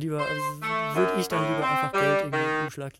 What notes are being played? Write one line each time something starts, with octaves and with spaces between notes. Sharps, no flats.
C5
A3
F#2
A2
C4
G3
D#3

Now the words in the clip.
lieber, also würde ich dann lieber einfach Geld irgendwie in Umschlag